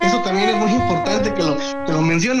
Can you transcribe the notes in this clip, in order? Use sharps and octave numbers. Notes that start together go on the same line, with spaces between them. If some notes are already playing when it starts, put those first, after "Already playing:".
F4
F#4
G4
F#4
F4
F4
C#4
C4
C#4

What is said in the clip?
eso también es muy importante que lo, que lo mencione.